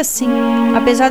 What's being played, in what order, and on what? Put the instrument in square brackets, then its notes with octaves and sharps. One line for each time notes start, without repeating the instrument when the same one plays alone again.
[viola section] A#3 C#4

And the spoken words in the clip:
assim, apesar